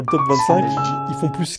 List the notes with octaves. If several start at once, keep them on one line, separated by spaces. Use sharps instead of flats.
D6
C#6
B5
A5
C#3 G#5
C#3 E6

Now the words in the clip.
le top 25. Ils font plus